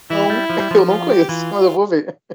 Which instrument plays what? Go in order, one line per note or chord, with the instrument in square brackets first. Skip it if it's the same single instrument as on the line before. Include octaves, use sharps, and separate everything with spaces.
[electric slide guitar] E3 [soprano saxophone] E4
[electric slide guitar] G3
F3
G3
F3
[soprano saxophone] F4
G4
[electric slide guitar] E3 [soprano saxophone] F4